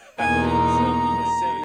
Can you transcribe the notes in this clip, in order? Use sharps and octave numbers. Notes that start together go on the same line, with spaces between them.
E2 B2 A#3 D#4 G#5
A#5